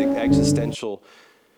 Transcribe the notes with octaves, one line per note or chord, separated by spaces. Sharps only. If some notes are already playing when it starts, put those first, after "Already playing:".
Already playing: C#4
G2 D3